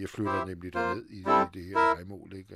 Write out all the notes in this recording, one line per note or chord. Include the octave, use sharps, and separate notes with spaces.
E4 G4 C5 E5
A#3 F4 C5
G3 C4 E4 A4
E4 A#4 E5